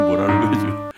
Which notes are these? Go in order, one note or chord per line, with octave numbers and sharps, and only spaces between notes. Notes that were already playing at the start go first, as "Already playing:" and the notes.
Already playing: D4
G#2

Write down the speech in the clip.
뭐라는 거예요, 지금.